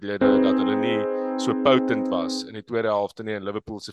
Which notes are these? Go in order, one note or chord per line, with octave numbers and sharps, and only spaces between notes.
C4 D#4 G#4 B4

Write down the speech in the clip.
rede dat hulle nie so potent was in die tweede helfte nie en Liverpool se